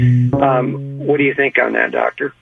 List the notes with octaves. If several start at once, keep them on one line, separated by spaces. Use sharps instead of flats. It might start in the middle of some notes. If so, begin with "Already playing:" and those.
Already playing: B2
C#3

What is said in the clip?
Um, what do you think on that, doctor?